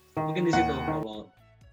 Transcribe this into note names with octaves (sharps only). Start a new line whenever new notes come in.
D#3
D#2 F#5
D#3